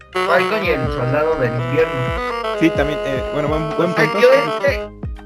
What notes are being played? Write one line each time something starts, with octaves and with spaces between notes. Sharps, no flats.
F#3
G3
F#3
E3
F3
D#3
D3
D#3
E3
B3
A#3
A3
G#3
A3
A#3
A#3
A#3
A3
G3
G#3